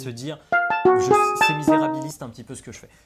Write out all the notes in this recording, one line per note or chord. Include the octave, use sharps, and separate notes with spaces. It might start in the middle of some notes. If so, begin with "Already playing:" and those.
F5
A5
F#4
G#4
A5
D#4